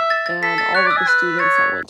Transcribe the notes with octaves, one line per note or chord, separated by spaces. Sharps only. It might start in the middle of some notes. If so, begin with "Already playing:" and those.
Already playing: E5
A6
A6
A4 B6
A6
C#5 F#6
D5
E6
G#5
B4 F#6
C#5 A6
G#6